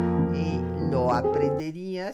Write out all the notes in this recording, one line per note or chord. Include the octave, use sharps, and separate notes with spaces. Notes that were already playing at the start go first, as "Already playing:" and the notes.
Already playing: F2 F3 A#3 A#4
F2
B2
E2
C4
G#4
A4
C4